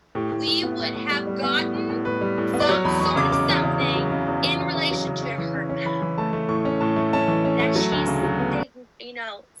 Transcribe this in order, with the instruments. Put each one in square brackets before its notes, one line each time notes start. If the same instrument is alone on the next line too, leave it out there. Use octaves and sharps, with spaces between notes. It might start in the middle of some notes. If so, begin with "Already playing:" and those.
[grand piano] A2 G4
A2
A2
B3
A2
A2
G3
G3
B3
A2
A2
A2
A2 B4
G3
A2
B3
D5
F#3 C#5
E2 B5
E2 C#6
C#3 D6
C#3 D6
E2
C#3
C#3
F#3
C#3
E2
E2
E2
C#3
F#3
C#3
C#4
E3
C#4
C#4
E3 B5
E3
A3 A5
A3
A2 C#6
C#4
A2 A5
A3
C#4 A5
E3
C#4
A3
F#3
D2
C#3
F#3
B3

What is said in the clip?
we would have gotten some sort of something in relation to her power that she's you know